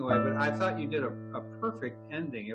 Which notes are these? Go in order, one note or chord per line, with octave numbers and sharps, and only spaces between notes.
A2 D5 E6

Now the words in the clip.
away, but I thought you did a, a perfect ending. It